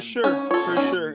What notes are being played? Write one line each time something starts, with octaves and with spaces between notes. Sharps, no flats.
C#4 D#4
F4 A4 C#5
C#4 D#4